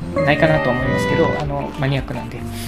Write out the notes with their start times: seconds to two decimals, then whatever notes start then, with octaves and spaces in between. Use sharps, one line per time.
0.16 D4 C#5 D#5 C7
0.86 A#1 G2 B2 B4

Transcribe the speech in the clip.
ないかなと思いますけど、あのマニアックなんで。